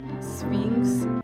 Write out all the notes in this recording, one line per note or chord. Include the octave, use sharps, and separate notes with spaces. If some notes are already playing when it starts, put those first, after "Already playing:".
Already playing: C3
G3 D4 G4
F2
C3 G3 B3 D4
B2
G3 B3
B2
A3 C4 F4